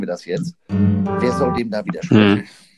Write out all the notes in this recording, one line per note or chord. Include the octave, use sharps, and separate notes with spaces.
G2 F#3 G#3
F2 G3 G4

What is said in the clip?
wir das jetzt, wer soll dem da widersprechen?